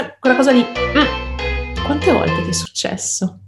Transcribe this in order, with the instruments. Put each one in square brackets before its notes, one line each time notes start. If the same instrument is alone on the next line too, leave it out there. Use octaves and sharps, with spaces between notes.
[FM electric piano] F4 [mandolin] G#4 B4
[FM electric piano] B3 [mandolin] A4 C5
[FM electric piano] B1 [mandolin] B4 D5
[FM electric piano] B3 [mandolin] A4 C5
[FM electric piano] C2
[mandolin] G#4 B4
[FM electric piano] B3
[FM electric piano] F2 [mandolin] F4 A4
[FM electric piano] F2 [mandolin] G#4 B4
[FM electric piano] E3 [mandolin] A4 C5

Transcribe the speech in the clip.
quella cosa lì, mm. quante volte ti è successo?